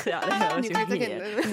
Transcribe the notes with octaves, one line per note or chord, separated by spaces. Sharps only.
F#4
G4
A4
F#4
A4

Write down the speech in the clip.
ja, det høres jo helt.